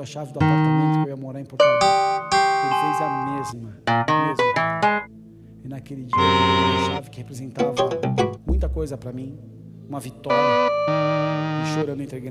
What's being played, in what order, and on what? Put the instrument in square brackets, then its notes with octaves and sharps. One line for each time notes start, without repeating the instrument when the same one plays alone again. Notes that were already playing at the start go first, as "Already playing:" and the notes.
[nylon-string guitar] D#3
[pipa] D5 [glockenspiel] C6 F#6 C#7
[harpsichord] G4 [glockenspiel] D#6
[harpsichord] G4 [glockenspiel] C#6 G6 C7
[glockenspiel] G#5 C6 E7
[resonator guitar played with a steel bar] A#2
D#3
B4
E3
G#3
[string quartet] F#2 C3 A#4 [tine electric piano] C6
[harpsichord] B3 E4
G4 C#5 D#5 C6 D6
E3
C2
G#2 E3 F#4 F#5 B5 D6
[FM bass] C2
[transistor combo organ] B3 B4 [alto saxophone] D5
[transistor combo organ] D#3